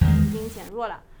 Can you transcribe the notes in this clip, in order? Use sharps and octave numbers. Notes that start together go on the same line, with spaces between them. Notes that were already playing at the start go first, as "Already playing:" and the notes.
E2 D#3 G#3